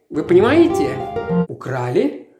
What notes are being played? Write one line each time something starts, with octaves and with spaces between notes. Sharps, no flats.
G#3
B2
G#2
F4
G4
G#3
F5
A#4
F3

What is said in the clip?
Вы понимаете? Украли?